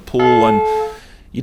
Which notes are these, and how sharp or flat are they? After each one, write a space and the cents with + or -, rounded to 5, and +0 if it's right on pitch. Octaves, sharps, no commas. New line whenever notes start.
A4 -25 F5 +0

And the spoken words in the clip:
pool and you